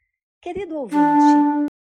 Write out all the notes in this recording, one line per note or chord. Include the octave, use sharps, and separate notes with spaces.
D4